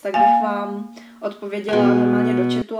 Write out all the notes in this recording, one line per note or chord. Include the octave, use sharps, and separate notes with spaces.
A#3 F5 G#5
B2 G#4 G5 G#5